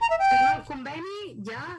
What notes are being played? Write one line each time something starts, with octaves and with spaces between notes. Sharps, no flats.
A#5
E5
G5